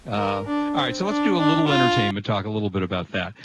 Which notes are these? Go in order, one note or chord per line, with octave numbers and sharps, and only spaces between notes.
A#4
D4
C4
D4
D4
F4